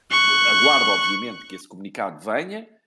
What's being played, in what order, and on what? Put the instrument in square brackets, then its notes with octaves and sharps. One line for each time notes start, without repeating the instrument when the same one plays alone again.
[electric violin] C#6 F#6